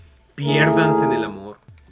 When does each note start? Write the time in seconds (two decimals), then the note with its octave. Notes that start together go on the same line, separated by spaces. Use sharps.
0.44 D#2 A3 E4 G#4 A#4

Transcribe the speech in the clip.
Piérdanse en el amor,